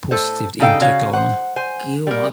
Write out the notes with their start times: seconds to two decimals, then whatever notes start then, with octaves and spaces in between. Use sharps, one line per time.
0.11 A2 A4 C5
0.60 C#3 G3 D#4 A4 F5 G5
0.80 C#3 F#4 C#5 F5
1.13 C5 F#5
1.56 C5 G#5
2.07 G3 A#4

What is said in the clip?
positivt intryck av honom. Gud, han